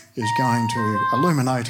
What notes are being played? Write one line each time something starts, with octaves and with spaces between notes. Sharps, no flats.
A#5
C5
C5